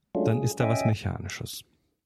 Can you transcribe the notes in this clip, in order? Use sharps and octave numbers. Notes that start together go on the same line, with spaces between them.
F#3 G#3 A3 C#4 D4 F4
G#4
C#4 D#5 E5 G5 G#5